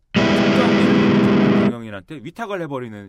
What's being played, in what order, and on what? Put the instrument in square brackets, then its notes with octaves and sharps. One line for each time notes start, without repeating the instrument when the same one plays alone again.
[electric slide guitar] G3 G#3 B3 E4